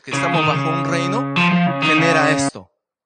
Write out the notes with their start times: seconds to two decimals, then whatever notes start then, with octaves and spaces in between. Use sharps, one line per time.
0.13 C#3
0.34 D#3
0.54 C#3
1.36 F3
1.51 F3
1.66 C#3
1.82 D#3
1.97 C#3